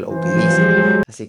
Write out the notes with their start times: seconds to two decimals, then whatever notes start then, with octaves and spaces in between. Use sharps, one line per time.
0.10 E3 C5
0.23 F3
0.36 E3 F#3
0.48 F3 G3
0.60 G#3
0.68 G3
0.76 F#3 G#3